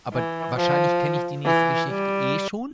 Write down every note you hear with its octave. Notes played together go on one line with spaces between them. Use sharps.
E3
F3
E3
G3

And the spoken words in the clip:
Aber wahrscheinlich kenne ich die nächste Geschichte eh schon.